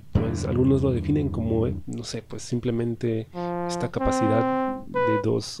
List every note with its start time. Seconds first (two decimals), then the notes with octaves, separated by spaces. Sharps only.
0.15 E2 G2 D3 E3
3.35 F3
4.00 C4
4.95 B4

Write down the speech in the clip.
pues algunos lo definen como, no sé, pues simplemente esta capacidad de dos